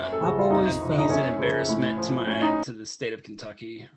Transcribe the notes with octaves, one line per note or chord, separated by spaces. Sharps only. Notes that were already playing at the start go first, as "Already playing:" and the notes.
Already playing: F#2 C#4
A4
C#3 F3 F#4
F4
F2 D#4
C3 F3
D#4
F#2 C#4
C#3 F3
A2
F3
A2 C#4
D#4